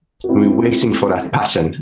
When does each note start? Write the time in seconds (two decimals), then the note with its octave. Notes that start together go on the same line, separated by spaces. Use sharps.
0.24 F#4
0.29 C4 E4